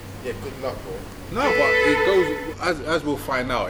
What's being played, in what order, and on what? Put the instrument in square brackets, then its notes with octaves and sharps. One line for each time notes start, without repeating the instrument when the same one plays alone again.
[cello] A4 B4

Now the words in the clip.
Yeah, good luck, bro. No, but it goes as as we'll find out.